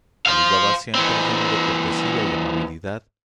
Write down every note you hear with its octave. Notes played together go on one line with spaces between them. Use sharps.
C5 F5
E3 C4